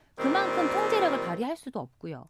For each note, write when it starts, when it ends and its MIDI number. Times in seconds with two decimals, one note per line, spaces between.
0.19 1.40 46
0.19 1.40 51
0.19 1.40 55
0.19 1.40 60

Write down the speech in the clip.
그만큼 통제력을 발휘할 수도 없고요.